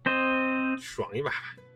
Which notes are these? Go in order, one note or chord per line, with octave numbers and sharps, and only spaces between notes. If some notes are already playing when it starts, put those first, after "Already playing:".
C4 C5 D#5